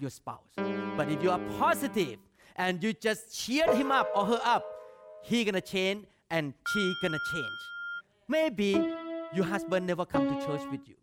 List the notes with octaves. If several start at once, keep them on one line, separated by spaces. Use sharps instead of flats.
G#2 G3
A4 B4 C5 D#5
F6
E4
C#4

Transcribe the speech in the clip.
your spouse. But if you are positive and you just cheered him up or her up, he gonna change and she gonna change. Maybe your husband never come to church with you.